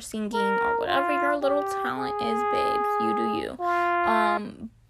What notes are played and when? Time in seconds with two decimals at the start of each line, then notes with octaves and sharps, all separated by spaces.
0.33 A#4
0.87 F4
1.42 G4
1.97 G#4
3.60 F4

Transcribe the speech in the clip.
singing or whatever your little talent is babes you do you. Um,